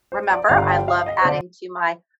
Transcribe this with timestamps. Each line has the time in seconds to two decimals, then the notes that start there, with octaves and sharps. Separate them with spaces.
0.12 C5
0.31 D5
0.49 G1 G2 D3 G3 F5
0.69 G5
0.88 F5
1.06 D#5
1.21 C5
1.25 D3 D5